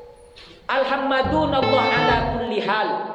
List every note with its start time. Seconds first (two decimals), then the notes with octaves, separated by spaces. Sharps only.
1.24 C#2 F#2
1.63 A2 A4
1.96 D#3
2.10 F1 D2 C3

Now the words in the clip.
Alhammadun Allah ala kulli hal.